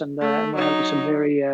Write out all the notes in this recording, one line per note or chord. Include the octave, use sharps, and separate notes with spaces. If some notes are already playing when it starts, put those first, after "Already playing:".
A3
F#3 D#4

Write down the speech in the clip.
and and we're having some very